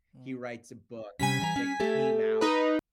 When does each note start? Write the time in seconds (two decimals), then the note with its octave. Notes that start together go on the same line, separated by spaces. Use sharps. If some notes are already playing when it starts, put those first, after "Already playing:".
1.19 C3 G3 C#4 G#5 B6
1.42 E3 A#5
1.56 C#4
1.80 A3 G4 A4
2.41 D#4 B4